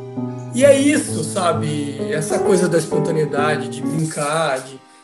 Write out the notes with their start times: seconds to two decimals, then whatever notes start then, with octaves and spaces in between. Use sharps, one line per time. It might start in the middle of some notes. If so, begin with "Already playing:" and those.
Already playing: B2 G4
0.17 B2
0.62 A2
1.08 A2
1.54 A2
1.99 G#3
2.30 F#4
2.38 G4
2.45 G3 G#4
2.91 G3 A4
3.37 A#2 G4
3.83 A#2 C#4